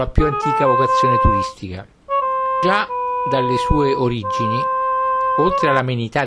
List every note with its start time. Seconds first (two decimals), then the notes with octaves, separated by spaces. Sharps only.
0.20 G#4
0.31 G#4
0.42 A4
0.64 C5
0.87 C5
2.10 C#5
2.22 C5
2.89 B4
4.24 C5
5.49 C#5
5.59 C5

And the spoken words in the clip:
la più antica vocazione turistica. Già dalle sue origini, oltre all'amenità